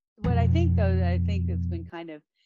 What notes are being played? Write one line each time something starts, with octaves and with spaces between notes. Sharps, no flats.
F2 B2